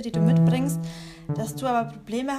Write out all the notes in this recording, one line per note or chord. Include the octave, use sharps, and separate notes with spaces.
E3
D3